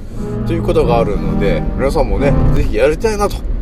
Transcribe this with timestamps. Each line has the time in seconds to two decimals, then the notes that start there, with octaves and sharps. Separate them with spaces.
0.12 A#2 E3 G#3
0.80 C2 F#2 C#3 E3 F3
1.11 D#3 G3 A#3
2.16 A#2 D3 E3 A3 B3 C4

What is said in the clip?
ということがあるので、皆さんもね、ぜひやりたいなと